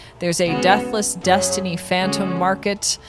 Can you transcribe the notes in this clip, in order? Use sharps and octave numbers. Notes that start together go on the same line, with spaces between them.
C#3 G#3 B3 F#4
F#2 C#3 F#3 C#4
D3 G#3 C#4 F#4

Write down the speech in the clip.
There's a deathless destiny phantom market.